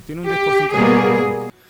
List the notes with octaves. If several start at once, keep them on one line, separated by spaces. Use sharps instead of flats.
G4
B2 G3 A#3 G#4